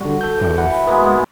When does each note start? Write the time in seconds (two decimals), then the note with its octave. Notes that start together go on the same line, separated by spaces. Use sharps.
0.01 D3 G3 F#4
0.21 A4 G6
0.58 E3 F#5
0.87 G#3 A#3 B3 F#4 B4
1.05 G#2